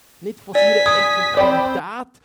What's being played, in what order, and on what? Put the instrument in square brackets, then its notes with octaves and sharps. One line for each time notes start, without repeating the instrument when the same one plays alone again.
[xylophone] D5 [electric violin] G#5 B6
[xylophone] D#6 [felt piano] G#6
[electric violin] C4 C5 [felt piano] D5 G5 B5